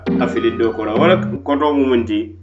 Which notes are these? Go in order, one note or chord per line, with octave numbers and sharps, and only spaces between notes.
F3 G3 A#3 C4 G4 A#4
F#6
D#6
F#6
B2 F3 G#3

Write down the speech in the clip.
a filindo ko la wala koto mumunti